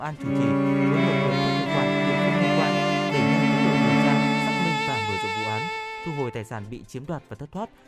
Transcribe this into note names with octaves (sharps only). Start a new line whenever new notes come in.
C#3 G3 C#4
E4
F4
D3 G3 D4 E4
F4
D3 A3 C#4 A4